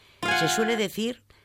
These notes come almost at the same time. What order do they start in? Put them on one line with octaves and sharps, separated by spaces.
F4 F5 G#5 F#5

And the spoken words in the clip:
Se suele decir